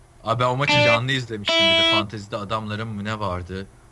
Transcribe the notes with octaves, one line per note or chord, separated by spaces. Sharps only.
D4
E4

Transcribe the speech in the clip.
Abi ben o maçı canlı izlemiştim bir de fantezide adamların mı ne vardı.